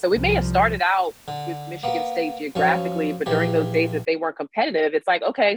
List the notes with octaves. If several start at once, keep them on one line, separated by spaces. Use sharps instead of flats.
C2 F3
D3
A#3 B3
F#2 F3 C#4
A#1 E3 G4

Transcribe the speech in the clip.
So we may have started out with Michigan State geographically, but during those days that they weren't competitive, it's like, okay,